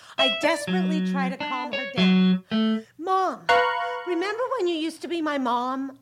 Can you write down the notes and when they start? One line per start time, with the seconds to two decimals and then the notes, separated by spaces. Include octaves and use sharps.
0.19 E5
0.44 D5
0.67 F#3
1.40 D4
1.73 C#5
1.98 F#3
2.52 A3
3.49 B4 F5 A#5 C#6 F#6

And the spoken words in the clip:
I desperately try to calm her down. Mom, Remember when you used to be my mom?